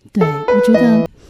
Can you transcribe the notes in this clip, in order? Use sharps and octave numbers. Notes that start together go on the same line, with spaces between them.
A4
B4
E3 D#5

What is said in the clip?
对，我觉得